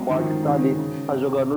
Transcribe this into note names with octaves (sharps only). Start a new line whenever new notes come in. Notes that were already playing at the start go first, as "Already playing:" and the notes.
Already playing: F#3 G#3
D#3
F3
C#3
D#3
C#3
C3
C3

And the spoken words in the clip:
mortas, que estão ali jogando